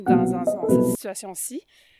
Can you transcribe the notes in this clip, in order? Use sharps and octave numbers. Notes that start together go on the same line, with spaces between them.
C2 B2 F#3 F#5
D#5
A4
C2 B2 F#3 B4